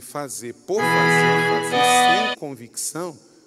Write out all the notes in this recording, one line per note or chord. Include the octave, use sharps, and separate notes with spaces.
B2 E3 G#4 B5
B3 D5 D#5 F#5